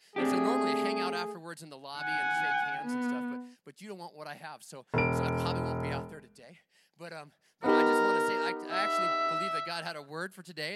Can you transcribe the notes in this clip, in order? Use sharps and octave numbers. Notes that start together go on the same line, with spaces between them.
A3 C4 D4 G4 G#4
F#5 G#5
B3
E1 D7
B3 D#4 G4 A#4
E5